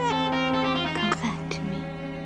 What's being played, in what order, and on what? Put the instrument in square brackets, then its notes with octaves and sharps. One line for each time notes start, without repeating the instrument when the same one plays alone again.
[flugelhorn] C4 [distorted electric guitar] A4
[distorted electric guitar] A#4
A4
G4
F4
D#4
F4